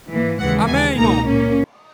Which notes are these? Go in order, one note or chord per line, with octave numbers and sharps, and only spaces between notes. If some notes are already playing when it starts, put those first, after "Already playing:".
G#2 E3 A#3
D#2 C#3 E3 G#3 F#5
D#2 C#3 G#3 G#5
C#2 B2 A#3 D#4 A#5
A#2 A#3 C#4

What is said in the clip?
Amém, irmão?